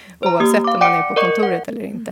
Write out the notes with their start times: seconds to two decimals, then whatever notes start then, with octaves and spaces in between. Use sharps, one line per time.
0.23 C5 A#5
0.40 A#3 G4 D#6
0.64 F5 D6
0.81 D5 F#5 G5 D6 C#7 D7
1.16 A#4 D5 D#5 C#6 C#7
1.43 F#5